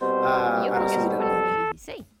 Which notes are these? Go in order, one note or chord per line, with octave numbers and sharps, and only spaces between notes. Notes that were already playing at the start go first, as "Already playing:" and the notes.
Already playing: C2 B2 G3 C4 C5
A#4
A4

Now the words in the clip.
a, y a eso recibir fue el el premio. 2016.